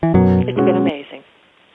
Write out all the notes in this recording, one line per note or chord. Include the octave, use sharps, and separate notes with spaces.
E3
F#2 B2 F#3
G#3 C#4 F#4